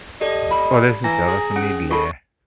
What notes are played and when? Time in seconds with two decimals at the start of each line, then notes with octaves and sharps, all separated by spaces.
0.21 G4 A4 D5 D#5
0.51 B5
1.04 E3 G#5 A#5 A#6
1.28 G#4
1.56 C#4 F#5
1.91 G#4 A4 B5 C#6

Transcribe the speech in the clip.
Og det syns jeg var så nydelig,